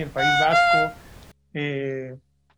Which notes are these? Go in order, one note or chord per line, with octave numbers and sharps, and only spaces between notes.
F#5
F5